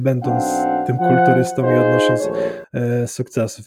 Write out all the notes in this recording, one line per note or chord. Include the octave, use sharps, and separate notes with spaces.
B1 C4 D4 F5 F#5
F3 F#5
D#4 F4 G#4 C5 D#5
A#1 D#2 A3 C#5